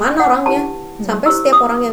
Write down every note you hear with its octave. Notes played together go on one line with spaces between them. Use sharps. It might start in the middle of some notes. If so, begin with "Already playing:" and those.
F#5
E4 G4 B4 A5
E4 G4 C5 E6
D#6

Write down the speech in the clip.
mana orangnya. Sampai setiap orang yang